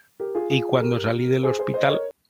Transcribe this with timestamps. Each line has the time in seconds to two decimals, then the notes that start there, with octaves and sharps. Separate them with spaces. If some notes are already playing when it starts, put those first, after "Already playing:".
0.20 G4 A#4
0.35 F4 G#4
0.50 F4 G#4
0.81 G4 A#4
1.43 G#4 C5
1.59 G#4 C5
1.74 C5 D#5
1.84 D#5
1.89 A#4 C#5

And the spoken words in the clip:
y cuando salí del hospital